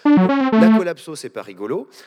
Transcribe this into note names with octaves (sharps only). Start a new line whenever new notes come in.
D4
F#3
C#4
C4
A3